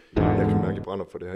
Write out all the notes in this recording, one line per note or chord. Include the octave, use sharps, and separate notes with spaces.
G#1 E2 G#2 D3